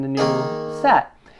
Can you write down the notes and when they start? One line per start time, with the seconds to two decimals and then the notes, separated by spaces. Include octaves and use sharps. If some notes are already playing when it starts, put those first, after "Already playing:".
0.17 D#3 A#3 D#4 G#4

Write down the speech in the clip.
the new set.